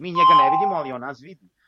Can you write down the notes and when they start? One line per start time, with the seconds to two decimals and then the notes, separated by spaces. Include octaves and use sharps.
0.15 C6
0.26 G#5
0.37 G5